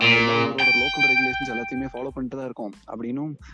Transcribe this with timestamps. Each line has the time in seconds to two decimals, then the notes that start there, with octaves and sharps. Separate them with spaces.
0.02 A#2
0.60 G5